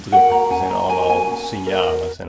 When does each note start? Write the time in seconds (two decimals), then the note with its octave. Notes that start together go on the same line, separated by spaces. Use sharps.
0.12 F#4 A#4 F#5
0.31 A#5
0.50 C#4 G#5
0.70 A#5
0.90 F#4 A#4 G#5
1.09 G#5
1.28 C#4
1.67 F#4 A#4